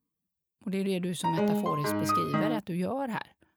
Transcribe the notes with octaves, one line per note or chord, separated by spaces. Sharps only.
A#5
G#3
C6
G#2
D#6
D#3